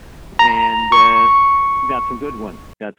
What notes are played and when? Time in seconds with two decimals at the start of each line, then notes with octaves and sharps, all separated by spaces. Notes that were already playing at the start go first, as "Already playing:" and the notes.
0.39 A#5
0.92 C#6